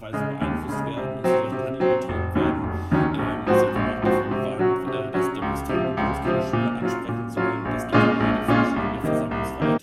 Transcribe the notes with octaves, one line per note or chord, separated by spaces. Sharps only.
C#3 G#3
D#2
C#3 G#3
C3
F#3 C4
C3
F#3 C4
F1
D#2 D#3 F#3 C#4
F1
D#2 D#3 F#3 C#4
A#1
G#2 F3 C4 F#4
A#1
G#2 F3 C4 F#4
C3
F#3 C#4 F#4
C3
F#3 C#4 F#4
C#2
C3 F3
C#2
C3 F3
A#2
F#3 C#4 F4
A#2
F#3 C#4 F4
A#1
A#2 G#3 C#4 F4
A#1
A#2 G#3 C#4 F4
C2
C3 D#3 A#3 D#4
C2
C3 D#3 A#3